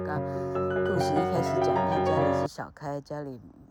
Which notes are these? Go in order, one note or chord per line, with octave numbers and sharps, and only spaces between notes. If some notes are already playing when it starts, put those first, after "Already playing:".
Already playing: F#2
C#3
F#3
F#2 E6
F#6
F#2
F#6
C#3
G5
F#2 F#5
C#3
E5
F#3
G5
F#2 A#5
F#2 G5
C#5
C#3 D5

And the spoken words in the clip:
刚故事一开始讲，他家里是小开，家里